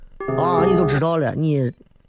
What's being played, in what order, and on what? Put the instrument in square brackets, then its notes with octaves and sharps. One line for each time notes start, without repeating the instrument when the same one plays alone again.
[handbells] G4
[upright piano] C3 [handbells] G#4
[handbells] G#4
[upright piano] C2 [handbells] G4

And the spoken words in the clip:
啊，你就知道了，你